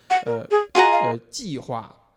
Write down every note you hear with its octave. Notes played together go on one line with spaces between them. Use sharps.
F#5
A#4
G#4
F4 F#4 G#4 D#5 A#5
F5